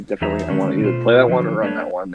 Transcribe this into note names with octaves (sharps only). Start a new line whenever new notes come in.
E2 F#3 D#4 G#4 E5 A#5
D3 D#3 G#3 A3 C#4 D4
B2 A3 F4 C5
D3 F3 F#3 C5
A3 A#3 D4 A#4 B4 C#5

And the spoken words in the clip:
definitely I want to either play that one or run that one,